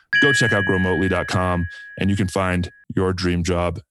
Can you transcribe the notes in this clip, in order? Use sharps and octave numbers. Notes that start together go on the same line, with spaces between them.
G#6 A#6 D7 F#7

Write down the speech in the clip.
go check out growmotely.com and you can find your dream job.